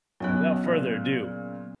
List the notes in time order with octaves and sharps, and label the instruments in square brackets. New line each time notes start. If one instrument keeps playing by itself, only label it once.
[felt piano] B1 C#4 F#6 [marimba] F#3 B3
[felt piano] A#2 C#3